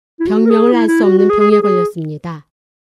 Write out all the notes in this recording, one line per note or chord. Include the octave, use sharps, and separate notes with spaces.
E4
F#4
A#4
G#4
E4
E4
F#4
F#4
G#4
G#4
G#4
G#4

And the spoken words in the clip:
병명을 알 수 없는 병에 걸렸습니다.